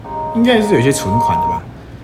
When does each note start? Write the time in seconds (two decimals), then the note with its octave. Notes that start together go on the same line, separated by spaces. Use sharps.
0.04 C#3 G#3 D#4 G4
0.53 C#3 G#3 D#4 G4
1.00 A#3 D#4 G4 A#4